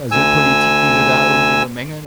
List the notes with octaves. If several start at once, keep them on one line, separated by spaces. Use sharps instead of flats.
D2 G#5 E6